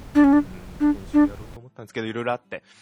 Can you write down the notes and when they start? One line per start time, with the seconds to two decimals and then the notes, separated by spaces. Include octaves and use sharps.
0.15 D4
0.24 C#4
0.33 D4
0.80 D4
1.14 D4